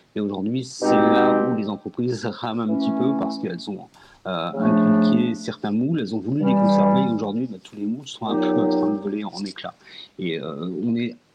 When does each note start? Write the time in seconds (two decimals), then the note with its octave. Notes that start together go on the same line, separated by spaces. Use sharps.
0.81 B2 G#3 C4 D#4 G4
2.67 E3 A3 C#4
4.53 C#3 F3 A3 D4
6.39 G2 E3 G3
8.26 A#2 F#3 B3 D#4 G4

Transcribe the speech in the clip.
Et aujourd'hui, c'est là où les entreprises rament un petit peu parce qu'elles ont euh, inculqué certains moules, elles ont voulu les conserver. Et aujourd'hui, bah, tous les moules sont un peu en train de voler en éclats. Et euh, on est